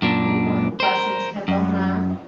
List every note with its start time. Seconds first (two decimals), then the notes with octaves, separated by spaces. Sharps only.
0.02 F#2 A#2 D4
0.80 A#4 C5
1.48 F#2